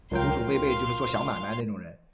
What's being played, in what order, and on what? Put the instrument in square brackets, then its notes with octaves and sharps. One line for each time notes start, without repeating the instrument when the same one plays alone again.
[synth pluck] C#2 F#3 G5 [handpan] F4 A#4 [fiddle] F5 C6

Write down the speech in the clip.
祖祖辈辈就是做小买卖那种人，